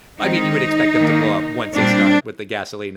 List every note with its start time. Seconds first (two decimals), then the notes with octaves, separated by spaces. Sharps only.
0.20 D#3 G#3 C4 D#4
0.97 D#3 A#3
1.74 A#2 G3 C4 D4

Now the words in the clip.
I mean, you would expect them to blow up once they start with the gasoline